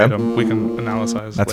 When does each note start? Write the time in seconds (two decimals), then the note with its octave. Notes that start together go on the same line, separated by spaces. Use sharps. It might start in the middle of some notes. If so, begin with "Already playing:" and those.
0.18 A#2
0.38 A2
0.58 A#2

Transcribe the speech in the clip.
hate them. We can analyze. That's later.